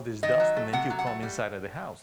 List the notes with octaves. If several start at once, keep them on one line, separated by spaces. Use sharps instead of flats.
D#3 D#5
F#3
A3
C3 F#5
F#3
F#5
A3
G3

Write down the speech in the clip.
this dust, and then you come inside of the house.